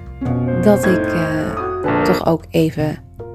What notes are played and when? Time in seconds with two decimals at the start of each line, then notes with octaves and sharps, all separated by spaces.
0.21 B2 C#4
0.47 C5
0.83 A2 D#4 G#6
1.57 F#4 D#6
1.84 A#1 D3 B4 A5
1.98 A#4